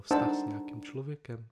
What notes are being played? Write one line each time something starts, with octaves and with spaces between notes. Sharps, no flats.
D4 D#4 C5 F#5 A5 E6